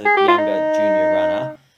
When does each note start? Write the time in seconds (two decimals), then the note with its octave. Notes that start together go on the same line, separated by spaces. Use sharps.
0.05 G#4
0.17 G4
0.28 F4
0.38 D#4